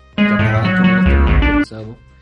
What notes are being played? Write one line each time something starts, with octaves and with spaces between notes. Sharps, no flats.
G#3
A2
F#3
F#3
C#2
G#1
D4